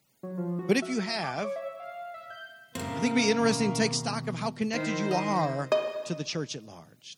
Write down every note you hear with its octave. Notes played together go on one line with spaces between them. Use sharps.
F#3
F3
F#4
E5
D6
C#5
E5
F5
E5
G6
A2 C#3 G3 A#3 C4
D#2 B2
D#3 D#4 E4 C5
D#5
D#5